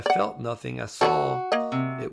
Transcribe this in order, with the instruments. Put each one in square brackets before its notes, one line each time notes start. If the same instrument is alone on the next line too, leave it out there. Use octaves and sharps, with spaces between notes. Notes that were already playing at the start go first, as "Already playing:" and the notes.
[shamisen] D5 F#5
[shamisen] D3 G#3 A4 [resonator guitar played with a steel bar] F#4
[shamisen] A#3 D#5
[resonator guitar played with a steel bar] C3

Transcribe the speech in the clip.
felt nothing, I saw it